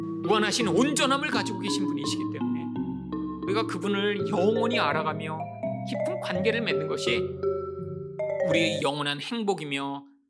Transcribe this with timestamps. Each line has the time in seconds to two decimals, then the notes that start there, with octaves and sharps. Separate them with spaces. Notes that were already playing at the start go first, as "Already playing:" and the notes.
Already playing: A2 E3 G3 E4
0.24 F4
0.60 G2 D#3 F#3 E4
1.32 A#2 F#3 A#3 C#4
1.68 D4
2.04 A2 F#3 A#3 D#4
2.41 B3
2.76 C#2 C#3 F#3 C4
3.12 D#4
3.43 D#4
3.48 A#2 F#3 B3 D4 E4
3.83 G#4
4.19 A2 E3 A3 D4 G4
4.37 G#4
4.56 C5
4.73 D#5
4.91 A2 E3 G3 A#3 E5
5.40 F5
5.63 B2 G3 C4 E5
5.94 D5
6.00 D#5
6.35 G2 D#3 G3 C4 C#5
6.71 G4
7.07 F2 C#3 F#3 F#4
7.43 G4
7.79 G2 D3 F3
8.19 D#5
8.30 D5
8.40 C#5
8.51 G#2 D#3 G#3 C5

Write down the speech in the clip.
무한하신 온전함을 가지고 계신 분이시기 때문에 우리가 그분을 영원히 알아가며 깊은 관계를 맺는 것이 우리의 영원한 행복이며